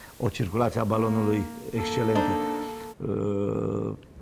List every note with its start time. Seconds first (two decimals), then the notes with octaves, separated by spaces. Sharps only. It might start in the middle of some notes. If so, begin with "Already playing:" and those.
0.91 A#3
1.73 A#3 A4
2.15 D4 D#4 C5